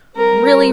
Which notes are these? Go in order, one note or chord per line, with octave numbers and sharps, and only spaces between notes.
G3 C4 A#4